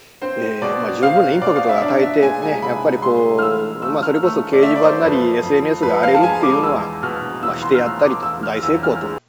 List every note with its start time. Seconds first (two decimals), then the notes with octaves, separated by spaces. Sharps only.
0.22 C4 C5
0.62 B2 D5
1.03 C4 F5
1.42 B2 D5
1.56 F5
1.69 E5
1.82 D4 D5
2.03 E5
2.22 G#3 G#5
2.42 G#5
2.62 C3 B5
3.02 G#3 C6
3.38 F6
3.42 E3 E6
3.82 A3 E6
4.02 F6
4.23 A3 E6
4.53 D5
4.63 A3 E5
4.76 D5
4.83 C5
5.03 F2 B4
5.43 F2
5.83 F2 B4
6.03 F5
6.14 A5
6.23 G#3 G#5
6.43 D6
6.63 E2 E6
7.03 B2 F6
7.43 E2 E6
7.62 C6
7.75 F6
7.83 A3 E6
8.03 D6
8.23 E2 E6
8.43 F6
8.63 E2 E6
8.83 F6
9.02 G#3